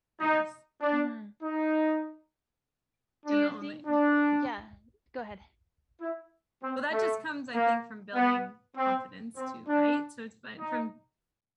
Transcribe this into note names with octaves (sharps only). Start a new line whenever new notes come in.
D#4
D4
D#4
D4
D4
E4
C4
A3
A#3
B3
C4
C4
D4
D#4